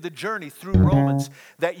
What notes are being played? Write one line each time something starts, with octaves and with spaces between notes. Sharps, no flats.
F#2
D3
C#3